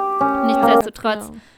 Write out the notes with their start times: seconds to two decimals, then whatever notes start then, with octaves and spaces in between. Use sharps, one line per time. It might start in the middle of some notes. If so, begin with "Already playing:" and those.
Already playing: G4
0.21 C#4
0.63 A#3